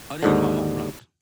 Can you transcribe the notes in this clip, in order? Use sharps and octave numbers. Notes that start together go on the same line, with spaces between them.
D#2 G#2 D3